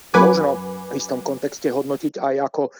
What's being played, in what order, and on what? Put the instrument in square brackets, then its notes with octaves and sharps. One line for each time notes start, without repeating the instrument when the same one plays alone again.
[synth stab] F#2 B4 F#5 G#5 D6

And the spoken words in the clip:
možno v istom kontexte hodnotiť aj ako